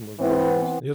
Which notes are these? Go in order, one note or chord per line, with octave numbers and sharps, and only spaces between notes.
E3 B3 C4 E4